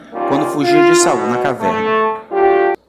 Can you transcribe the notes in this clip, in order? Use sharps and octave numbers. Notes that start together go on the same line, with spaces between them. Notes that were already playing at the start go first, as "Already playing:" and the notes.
D#2 D#3 G3 A#3 C#4 F4
F4
B2
A3
F#3 A3 D4 F4 G4